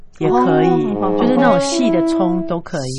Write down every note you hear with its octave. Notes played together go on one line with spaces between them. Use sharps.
F#4
G#2
C#4
E4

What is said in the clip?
也可以，就是那种细的葱都可以。